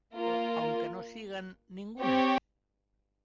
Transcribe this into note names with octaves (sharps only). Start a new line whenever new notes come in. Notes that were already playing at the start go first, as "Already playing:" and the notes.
A#3 F4 A#4
C4 G4 C#5